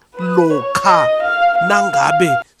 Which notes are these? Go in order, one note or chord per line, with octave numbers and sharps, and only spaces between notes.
B4
C#5
D#5
F5
F5